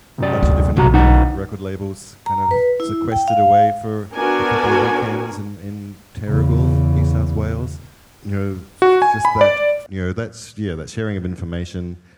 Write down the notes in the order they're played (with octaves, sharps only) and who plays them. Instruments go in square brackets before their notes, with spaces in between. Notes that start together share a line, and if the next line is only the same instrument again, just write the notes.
[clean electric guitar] C2 F#2 D5
[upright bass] D2
[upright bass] B1 [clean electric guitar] C3 F#4 A#5
[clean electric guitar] D2 D#4 F#5
[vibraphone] A#5
B4
E4
G5
F5
[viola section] B3 D4 F#4 A#4 G#5
[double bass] E2 C#3
[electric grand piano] F#4
G#5
B5
D5